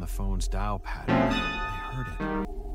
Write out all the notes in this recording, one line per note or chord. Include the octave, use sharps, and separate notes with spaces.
B2 D3 F3 A3 C4 C#4
A5 D#6 F#6 A6
D#3 G3